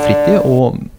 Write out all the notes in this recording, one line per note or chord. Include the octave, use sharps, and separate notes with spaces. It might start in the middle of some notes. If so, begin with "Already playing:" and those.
Already playing: D3